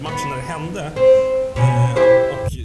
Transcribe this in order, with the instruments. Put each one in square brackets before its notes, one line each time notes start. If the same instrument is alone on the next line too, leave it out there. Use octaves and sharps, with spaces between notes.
[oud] B3 D#4
C4
B2 C#4
E4 G4 C5